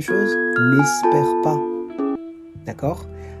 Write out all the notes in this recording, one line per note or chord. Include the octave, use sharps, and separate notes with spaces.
B3 F4 A4 G#6
G#6
F6
G#5
B3 F4 A4 A5
C#4 G#4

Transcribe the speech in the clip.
chose, n'espère pas, d'accord,